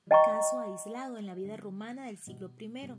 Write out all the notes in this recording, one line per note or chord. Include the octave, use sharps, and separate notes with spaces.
D#5 G5 A#5 C#6